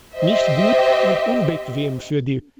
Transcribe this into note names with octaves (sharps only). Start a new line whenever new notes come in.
G4 C5 D#5 E5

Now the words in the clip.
nicht gut und unbequem für die